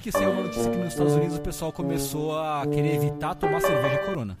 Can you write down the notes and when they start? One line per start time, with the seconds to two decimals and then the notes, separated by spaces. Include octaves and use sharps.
0.15 G2 D5
0.56 A#2
0.96 D3
1.80 C#3
2.62 D3
3.43 G4
3.64 D5
3.84 D5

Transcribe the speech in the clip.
que saiu uma notícia que nos Estados Unidos o pessoal começou a querer evitar tomar cerveja Corona.